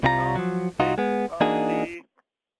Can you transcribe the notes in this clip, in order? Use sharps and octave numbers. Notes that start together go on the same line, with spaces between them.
C2 C3 G3 F4 G#4 A#5
F3 F#3
C2 D#4 F4 F#4
G#3 B3
E3 A#3 D4 D#4 F#4 G#4